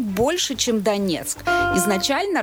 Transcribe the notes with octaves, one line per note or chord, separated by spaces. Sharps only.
F4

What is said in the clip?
больше, чем Донецк. Изначально